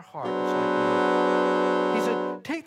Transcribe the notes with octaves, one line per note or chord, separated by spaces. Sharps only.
F#3 B3 D4 G#4 B4 C5